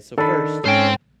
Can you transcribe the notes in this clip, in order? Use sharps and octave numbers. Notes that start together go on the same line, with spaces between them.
D#3 D4 A4 B5
G#2 C#4 C5 G5